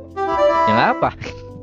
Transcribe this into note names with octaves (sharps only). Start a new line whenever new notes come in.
G4
E4
D5
E4